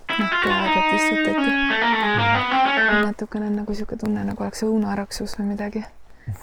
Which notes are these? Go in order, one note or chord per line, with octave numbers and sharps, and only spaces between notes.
E4
E4
F4
F#4
F4
E4
D#4
C#4
A3
A#3
A3
G#3
A#3
B3
C4
C#4
A3
G#3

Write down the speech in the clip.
noh, peaaegu et istutati. ja natukene on nagu niisugune tunne, nagu oleks õunaraksus või midagi